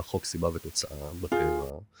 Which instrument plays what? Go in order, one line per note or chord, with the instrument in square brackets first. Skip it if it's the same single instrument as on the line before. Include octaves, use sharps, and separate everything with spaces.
[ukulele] F4 [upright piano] G#4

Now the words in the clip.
חוק סיבה ותוצאה בטבע,